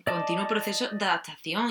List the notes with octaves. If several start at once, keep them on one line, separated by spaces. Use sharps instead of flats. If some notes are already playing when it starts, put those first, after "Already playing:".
D5 D#5 A5 D6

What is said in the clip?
continuo proceso de adaptación